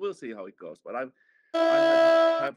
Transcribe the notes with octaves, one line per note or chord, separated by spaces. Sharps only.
E4